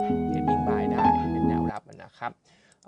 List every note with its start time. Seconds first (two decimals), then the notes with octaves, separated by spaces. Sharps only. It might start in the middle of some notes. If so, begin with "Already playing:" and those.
Already playing: G#3 F#5
0.09 E2
0.28 D#3
0.47 E2 G#5
0.67 G#3
0.86 E2
0.98 A5
1.04 E2 G#5
1.24 E3
1.43 E2